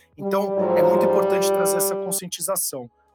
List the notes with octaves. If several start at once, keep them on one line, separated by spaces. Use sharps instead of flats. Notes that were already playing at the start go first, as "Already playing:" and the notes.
G3
G#2 F3 F#3
G3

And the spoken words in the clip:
Então, é muito importante trazer essa conscientização.